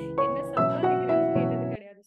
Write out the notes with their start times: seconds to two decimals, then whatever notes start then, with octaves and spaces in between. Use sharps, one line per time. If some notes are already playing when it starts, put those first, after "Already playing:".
Already playing: C#2 C#3 E3 B4
0.18 C#5 C#6
0.57 B2 F#3 C#4 E5 E6
0.83 F#4 F#5
1.09 E4 E5
1.35 B2 F#3 C#4 C#5